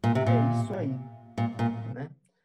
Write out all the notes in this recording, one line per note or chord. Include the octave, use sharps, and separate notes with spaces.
A#2
C3
A#2
A#2
A#2